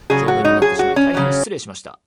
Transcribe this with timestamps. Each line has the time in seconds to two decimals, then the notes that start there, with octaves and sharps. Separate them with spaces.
0.10 C#3 F#3 G#4
0.28 F#4
0.45 D#4
0.62 G#4
0.79 F#4
0.96 C#4
1.14 C#3 F#3